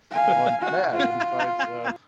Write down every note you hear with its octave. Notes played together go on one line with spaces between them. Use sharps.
F5 G#5
F#4
F4